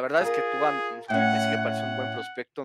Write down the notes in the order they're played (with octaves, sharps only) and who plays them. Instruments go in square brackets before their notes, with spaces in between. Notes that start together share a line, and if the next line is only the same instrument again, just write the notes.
[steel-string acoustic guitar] F4 A#4 [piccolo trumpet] G#4
[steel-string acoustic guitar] A2 C#4 [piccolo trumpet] F#5
[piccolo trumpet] F#5